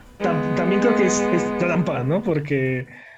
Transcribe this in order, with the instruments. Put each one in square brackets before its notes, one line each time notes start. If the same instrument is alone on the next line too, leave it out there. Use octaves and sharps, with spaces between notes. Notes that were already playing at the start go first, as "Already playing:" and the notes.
[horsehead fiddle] G#3 B3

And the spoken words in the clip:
tam- también creo que es, es trampa, ¿no? Porque